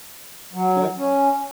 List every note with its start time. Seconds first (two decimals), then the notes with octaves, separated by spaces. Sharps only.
0.53 F#3
0.98 C#4